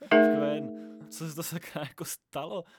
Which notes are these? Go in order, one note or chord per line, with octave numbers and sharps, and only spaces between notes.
A3 D#4 G#4 A#4 E5